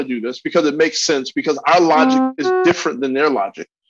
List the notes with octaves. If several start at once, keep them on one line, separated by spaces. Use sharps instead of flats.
C4
F#4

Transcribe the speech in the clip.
to do this? Because it makes sense, because our logic is different than their logic,